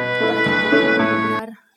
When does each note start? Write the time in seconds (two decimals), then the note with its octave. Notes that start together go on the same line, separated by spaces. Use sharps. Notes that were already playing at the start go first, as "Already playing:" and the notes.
Already playing: B2 B4
0.20 A3 E4
0.46 D2
0.72 D3 A3 C#4 E4
0.98 A2 C#5